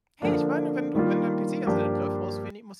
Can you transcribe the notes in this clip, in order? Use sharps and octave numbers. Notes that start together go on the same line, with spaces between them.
D3 F3 A#3 D4
D#3 G3 A#3 F4
G2 F3 A#3 D4 G4